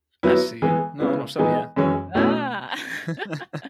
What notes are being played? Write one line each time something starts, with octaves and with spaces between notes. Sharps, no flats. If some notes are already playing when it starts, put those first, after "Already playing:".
F#3 B3 E4
E3 G#3 B3
C#3 G#3 B3 E4
E3 G#3 B3 D#4 G#4
F#2 E3 G#3 C#4
B2 A3 C#4 E4